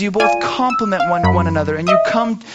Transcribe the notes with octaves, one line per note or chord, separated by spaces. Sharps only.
F4 D5 G#5 D#7
E6
F5
F#2 F#3 B5
D#5 E5 D#6